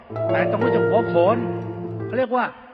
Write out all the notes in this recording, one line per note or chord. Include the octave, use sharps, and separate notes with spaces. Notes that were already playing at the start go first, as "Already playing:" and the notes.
A2
E5
F3 C#5
D5
A2
F3 A#4
A2
F3
A2
F3
A2
F3
A2
G4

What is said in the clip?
แต่ต้องรู้จักหัวโขนเขาเรียกว่า